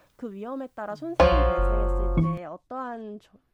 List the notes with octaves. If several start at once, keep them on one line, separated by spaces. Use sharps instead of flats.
C#2 F3 F#3 F4 C5
A#1
F#1
G1 E3 C#6